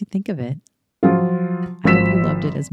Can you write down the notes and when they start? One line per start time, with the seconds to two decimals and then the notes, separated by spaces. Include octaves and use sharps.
1.03 F3 F#3 F4
1.84 G#1 F3 F#4 E6 B6 E7